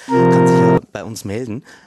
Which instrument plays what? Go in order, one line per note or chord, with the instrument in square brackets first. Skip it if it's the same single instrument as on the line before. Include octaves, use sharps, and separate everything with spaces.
[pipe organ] C3 F3 A#4